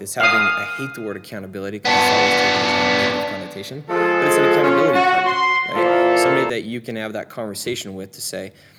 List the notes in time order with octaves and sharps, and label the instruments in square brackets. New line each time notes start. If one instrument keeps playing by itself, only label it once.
[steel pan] F5 D#6
[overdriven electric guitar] B3 D4
[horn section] F3 G#3 A4
C#4 F4
F#4
C6
A#2 E3 F3 A#3 F4 A4